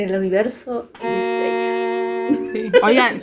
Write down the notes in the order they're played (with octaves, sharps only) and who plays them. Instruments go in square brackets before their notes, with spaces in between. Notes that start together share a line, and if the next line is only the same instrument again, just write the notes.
[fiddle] A#3 [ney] F#4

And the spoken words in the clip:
el universo de estrellas. Oigan,